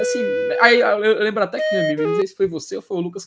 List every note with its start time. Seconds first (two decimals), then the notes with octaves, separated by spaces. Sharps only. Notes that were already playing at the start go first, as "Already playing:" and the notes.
Already playing: B4
1.58 D#5
1.98 A#4
2.05 G#4